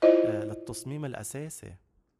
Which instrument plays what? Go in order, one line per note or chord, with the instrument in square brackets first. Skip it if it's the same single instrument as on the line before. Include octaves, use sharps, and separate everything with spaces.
[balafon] E4 F4 C5 D5 D#5